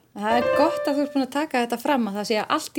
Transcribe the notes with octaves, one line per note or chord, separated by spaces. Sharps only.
D5
C5
D5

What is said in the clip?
Það er gott að þú ert búin að taka þetta fram að það sé allt